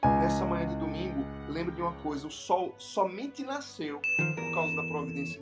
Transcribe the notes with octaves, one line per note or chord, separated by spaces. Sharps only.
C#2 G#5
E7
D#3 F3
E2 A#4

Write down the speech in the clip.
Nessa manhã de domingo, lembre de uma coisa: o sol somente nasceu por causa da providência